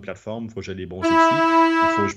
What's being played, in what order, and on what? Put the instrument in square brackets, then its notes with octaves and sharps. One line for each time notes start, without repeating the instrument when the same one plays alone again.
[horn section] E4